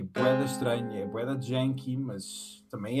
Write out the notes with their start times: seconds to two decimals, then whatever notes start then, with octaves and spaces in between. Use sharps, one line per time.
0.16 G#3 C4 G#4